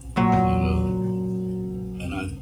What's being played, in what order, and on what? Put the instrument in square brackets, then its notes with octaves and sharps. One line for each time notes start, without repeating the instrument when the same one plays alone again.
[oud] A#2 F#3 C#5